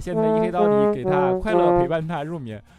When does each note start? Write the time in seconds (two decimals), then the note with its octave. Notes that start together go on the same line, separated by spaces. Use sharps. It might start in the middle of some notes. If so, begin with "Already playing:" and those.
0.14 A3
0.59 G#3
1.04 F#3
1.50 F3